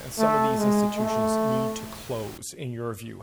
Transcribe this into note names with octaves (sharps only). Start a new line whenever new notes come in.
A3
G#3
A3